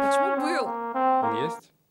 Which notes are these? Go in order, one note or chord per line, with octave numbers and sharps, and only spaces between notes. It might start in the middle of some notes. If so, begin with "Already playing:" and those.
Already playing: C#4
C4
A#3
C4
A#3